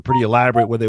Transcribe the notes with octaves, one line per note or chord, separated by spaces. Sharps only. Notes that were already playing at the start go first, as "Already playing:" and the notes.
A#5
G#5
F5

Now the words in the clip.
pretty elaborate, where they